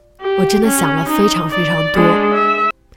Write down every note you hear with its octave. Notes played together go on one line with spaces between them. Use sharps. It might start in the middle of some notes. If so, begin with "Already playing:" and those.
G4
C#4
D#4
D5
G#3 D4
E5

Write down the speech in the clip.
我真的想了非常非常多。